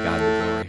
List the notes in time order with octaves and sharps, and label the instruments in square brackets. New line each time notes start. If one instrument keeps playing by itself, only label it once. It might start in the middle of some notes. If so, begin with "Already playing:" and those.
Already playing: [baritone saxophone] A2
[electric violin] A4